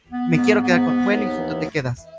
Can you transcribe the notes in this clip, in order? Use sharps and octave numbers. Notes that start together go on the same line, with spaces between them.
B3
G#2
B3
B3
D#2
E3